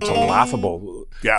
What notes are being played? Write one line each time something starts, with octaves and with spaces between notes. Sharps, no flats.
G#3
D#3
A#3
D3
B3